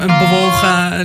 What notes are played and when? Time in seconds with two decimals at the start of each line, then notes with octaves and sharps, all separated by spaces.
0.09 A#3 F4
0.43 C#5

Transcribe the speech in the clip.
een bewogen